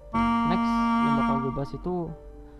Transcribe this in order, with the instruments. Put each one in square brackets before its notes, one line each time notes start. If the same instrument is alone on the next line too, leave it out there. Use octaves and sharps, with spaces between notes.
[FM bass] F#1 [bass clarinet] A#3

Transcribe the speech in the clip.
Next yang bakal gue bahas itu